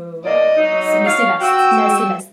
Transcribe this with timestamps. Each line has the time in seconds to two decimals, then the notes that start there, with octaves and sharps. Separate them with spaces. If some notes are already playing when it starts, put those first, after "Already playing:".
0.24 A2 A#3 D5 D#5
0.56 F#3 D#4
1.06 C#5 F5
1.40 F#4 G5 E6